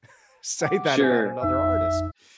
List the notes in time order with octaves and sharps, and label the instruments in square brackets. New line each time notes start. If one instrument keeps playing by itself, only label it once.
[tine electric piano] F#5 G5 D6
C5 G#5
[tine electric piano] A1 F2 D#4 [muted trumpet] E5